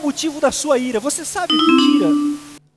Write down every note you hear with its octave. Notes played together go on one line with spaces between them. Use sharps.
D#4
E4
C4
D4